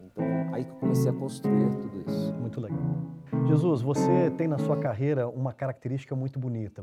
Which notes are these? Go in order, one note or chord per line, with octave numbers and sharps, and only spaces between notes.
E3 C4 E4
C3 D#3 F#3 A3
C#3 G#3 C4 F#4
A2 E3 G#3 C#4
E2 C#3 E3
C3 D#3 A3
C#3 F#3 C4 D#4 A4
D#3 A3 C#4